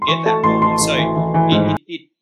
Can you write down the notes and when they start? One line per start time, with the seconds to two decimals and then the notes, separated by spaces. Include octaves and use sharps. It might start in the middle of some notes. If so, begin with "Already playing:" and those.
0.02 C6
0.08 E3 C#6
0.26 A3 A5
0.44 A1 C6
0.62 A1 C6
0.80 A1
0.98 E3
1.16 E3
1.34 E3
1.52 G#2